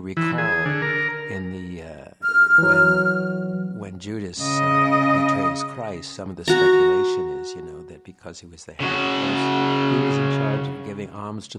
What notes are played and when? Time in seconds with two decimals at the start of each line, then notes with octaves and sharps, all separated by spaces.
0.17 E3
0.38 G#4
0.65 D3
0.82 A#4
2.22 F6
2.58 E3 F#3
4.40 C#3 D#5
6.48 F#4 A#5
8.80 C#3 F#4